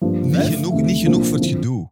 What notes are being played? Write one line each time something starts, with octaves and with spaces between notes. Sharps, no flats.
G2 F3 A#3 D4
D3 A3 D4 F4
D2 C3 D#3 A3
C2 A#2 F3 A#3 D4
D3 F3 C4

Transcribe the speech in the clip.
niet, vijf? genoeg, niet genoeg voor het gedoe.